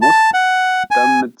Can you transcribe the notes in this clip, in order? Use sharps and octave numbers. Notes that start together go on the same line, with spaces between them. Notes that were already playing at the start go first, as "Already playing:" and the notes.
A5
F#5
G#5